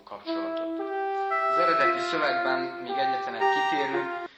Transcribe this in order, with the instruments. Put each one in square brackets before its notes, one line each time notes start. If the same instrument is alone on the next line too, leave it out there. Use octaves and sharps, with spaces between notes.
[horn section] E4
G4
[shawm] E5
[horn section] F4
G4
[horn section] G4 [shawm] A#5
[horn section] F4